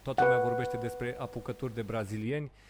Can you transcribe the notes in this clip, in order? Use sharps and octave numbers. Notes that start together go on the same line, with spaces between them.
B4 F#5